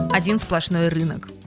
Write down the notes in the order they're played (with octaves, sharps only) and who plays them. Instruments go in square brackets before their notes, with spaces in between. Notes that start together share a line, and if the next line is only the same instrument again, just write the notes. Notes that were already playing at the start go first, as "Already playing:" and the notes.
Already playing: [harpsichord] E2 C#3 E3
B4
C#5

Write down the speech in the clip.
Один сплошной рынок.